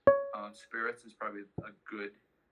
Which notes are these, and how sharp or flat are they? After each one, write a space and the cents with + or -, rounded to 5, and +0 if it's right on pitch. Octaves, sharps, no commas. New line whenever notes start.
C#5 +10